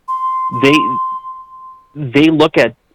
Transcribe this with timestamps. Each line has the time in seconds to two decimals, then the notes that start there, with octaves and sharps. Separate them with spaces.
0.08 C6
0.53 C6